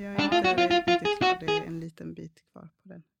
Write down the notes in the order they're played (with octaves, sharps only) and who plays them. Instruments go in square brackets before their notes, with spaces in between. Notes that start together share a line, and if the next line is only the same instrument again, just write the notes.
[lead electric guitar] D4
F4
F#4
F4
F4
F4
G#4
F#4
G#4